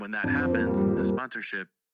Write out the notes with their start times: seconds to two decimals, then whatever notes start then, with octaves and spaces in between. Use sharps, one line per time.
0.24 F2 D4
0.38 C4
0.45 F3
0.52 A#3
0.66 F3 G3
0.77 G3
0.88 F3 G3
0.98 A#3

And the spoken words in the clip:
when that happens, the sponsorship,